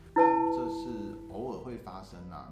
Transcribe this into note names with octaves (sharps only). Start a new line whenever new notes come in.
E4 B4 A5